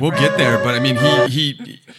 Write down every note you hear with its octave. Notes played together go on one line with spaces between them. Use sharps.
G#3 C#5
B2
C#5
B2
D5
B2
B2 D5